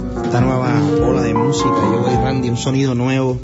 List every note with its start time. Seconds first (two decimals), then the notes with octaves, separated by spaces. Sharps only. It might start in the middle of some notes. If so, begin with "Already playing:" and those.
Already playing: F#3 B3
0.16 A#2
0.40 F#3
0.64 D3
0.87 A#3
1.11 F#3
1.35 A#3 B5
1.59 C#4 C6
1.83 F#3 B5
2.06 A3 G5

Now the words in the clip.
esta nueva ola de música. Yo voy Randy, un sonido nuevo.